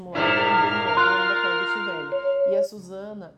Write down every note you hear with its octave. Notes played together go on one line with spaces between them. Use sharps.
G2 A#2 E4 A#4 F5 F6
F4 C6 F#6
C#5